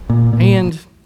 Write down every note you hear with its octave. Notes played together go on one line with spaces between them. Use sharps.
A#2
A#2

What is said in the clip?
and